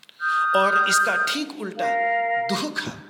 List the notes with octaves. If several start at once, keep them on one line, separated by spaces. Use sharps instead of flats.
D#6 F6 G6
A#4 F5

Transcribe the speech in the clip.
और इसका ठीक उल्टा दुख,